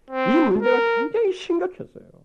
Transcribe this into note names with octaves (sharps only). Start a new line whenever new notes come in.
C4
A#4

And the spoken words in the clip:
이 문제가 굉장히 심각했어요.